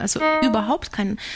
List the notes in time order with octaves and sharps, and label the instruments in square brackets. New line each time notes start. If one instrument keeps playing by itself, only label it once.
[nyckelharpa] D#4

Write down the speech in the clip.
Also überhaupt kein,